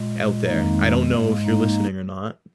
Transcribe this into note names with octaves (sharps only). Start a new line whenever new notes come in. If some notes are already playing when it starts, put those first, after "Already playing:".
Already playing: A#2 G#3
F2 D#3 G#3 A#3 D#4
G#2 G#3 A#3
A#3 D#4